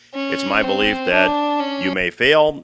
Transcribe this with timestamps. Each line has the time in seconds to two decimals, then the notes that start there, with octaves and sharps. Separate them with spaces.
0.14 C#4
0.63 C4
1.12 D4
1.60 C#4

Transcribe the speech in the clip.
it's my belief that you may fail.